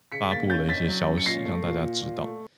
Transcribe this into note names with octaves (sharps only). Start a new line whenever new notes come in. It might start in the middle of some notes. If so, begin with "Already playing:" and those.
C#3 B6 C#7
A#3 A6 B6
C#4 G6 A6
C#4 A6 B6
F#3
C#4
C#7
A#2 A#6 C7
A3
A#2
A#2
A#2
A3